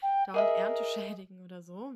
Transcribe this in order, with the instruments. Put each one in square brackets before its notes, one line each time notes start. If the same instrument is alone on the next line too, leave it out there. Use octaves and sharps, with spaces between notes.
[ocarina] G5
[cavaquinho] G#4 D#5 E5 [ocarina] A#4